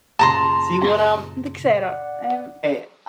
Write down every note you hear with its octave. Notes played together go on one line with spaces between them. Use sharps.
F#2 A#2 C#3 A5 A#5 C6
D5 F#5